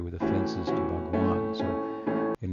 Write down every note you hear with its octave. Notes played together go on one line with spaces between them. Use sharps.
A2 E3 C#4 F#4
A2 E3 C#4 F#4
A2 A3 C#4
A2 A3 C#4
A1 A2 A3 C#4